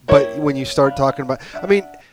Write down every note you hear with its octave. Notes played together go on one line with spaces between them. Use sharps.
A#3 E4 G4 G#4 C#5
D4 F5 B5
D4 E5 F#5